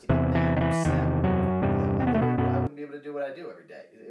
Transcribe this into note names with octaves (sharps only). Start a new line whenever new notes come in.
E2 C3 E3
E3
D#3
E3
E2 C3 D#3
F#2 F#3
E2 G2 C3 G3
C4
B3
A3
B2 B3
F#2 B2 B3